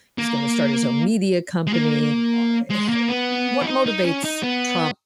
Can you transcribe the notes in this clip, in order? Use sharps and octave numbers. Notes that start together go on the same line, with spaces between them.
A#3
G#3
A#3
G#3
A#3
B3
E4
D#4
D#4
C#4
D#4
B3